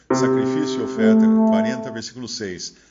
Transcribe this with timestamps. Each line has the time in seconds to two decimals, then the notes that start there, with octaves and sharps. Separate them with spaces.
0.10 C3
0.97 A3